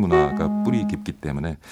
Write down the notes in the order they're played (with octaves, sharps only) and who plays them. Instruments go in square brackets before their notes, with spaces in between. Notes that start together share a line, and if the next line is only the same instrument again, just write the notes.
[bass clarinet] F#4
G#3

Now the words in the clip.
문화가 뿌리 깊기 때문에